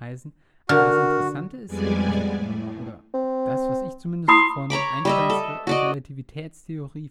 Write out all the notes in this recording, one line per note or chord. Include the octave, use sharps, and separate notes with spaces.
D3 F#4 A#4 F6
F2 G3 G#3 B3 D5 G#5
A2
C4
E4 B5 C6 D#6
C#5 A#5 B5 D6
G3 D#5 E5
A4
F#4 D5 D#5